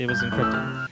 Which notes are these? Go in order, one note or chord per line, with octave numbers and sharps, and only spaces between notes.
G2 G6
F#6
E3 A3 C#4
E6
C3 F6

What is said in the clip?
It was encrypted.